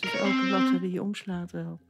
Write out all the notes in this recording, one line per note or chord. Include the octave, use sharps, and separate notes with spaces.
A#4
C#5
C4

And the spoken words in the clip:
Dus elke bladzijde die je omslaat eh,